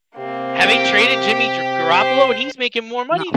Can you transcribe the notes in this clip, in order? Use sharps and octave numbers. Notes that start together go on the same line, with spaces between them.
C3 A#3 C4
G4 G5
C5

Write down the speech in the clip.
have they traded Jimmy Garoppolo and he's making more money No.